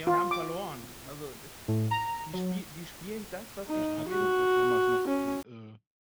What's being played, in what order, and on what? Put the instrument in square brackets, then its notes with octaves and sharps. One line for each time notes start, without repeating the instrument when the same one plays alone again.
[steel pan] F4
D6
[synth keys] A2
A#5
F#3
[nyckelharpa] D#4
F#4
C#4